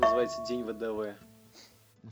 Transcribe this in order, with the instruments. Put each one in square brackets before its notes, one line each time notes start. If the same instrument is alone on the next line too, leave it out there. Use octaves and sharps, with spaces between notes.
[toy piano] E5 C#6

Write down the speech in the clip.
называется День ВДВ. Ну,